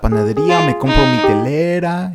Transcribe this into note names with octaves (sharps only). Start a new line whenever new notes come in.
G#4
G#4
F4
D#4
G4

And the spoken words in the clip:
panadería, me compro mi telera,